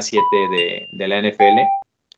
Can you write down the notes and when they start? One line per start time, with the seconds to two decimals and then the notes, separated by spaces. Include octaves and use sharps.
0.17 B5
0.58 F7
1.40 G5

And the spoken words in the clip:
7 de, la NFL